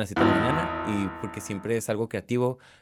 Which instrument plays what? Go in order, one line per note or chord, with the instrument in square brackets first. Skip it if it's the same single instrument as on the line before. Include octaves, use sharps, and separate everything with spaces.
[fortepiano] G#1 E2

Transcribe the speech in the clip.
a las 7 de la mañana y porque siempre es algo creativo.